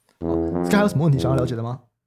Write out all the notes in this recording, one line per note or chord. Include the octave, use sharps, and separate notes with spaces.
E2
F2
E2